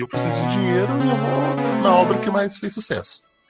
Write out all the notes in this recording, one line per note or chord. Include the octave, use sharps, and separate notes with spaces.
B2 C#4
A#2
B2 B3
C#3 C4
C#3 B3
A#3
C3 A3
B2 A3